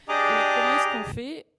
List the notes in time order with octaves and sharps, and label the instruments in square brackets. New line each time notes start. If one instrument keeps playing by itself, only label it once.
[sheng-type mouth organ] D4 G4 G#4 D#5 A#5 D6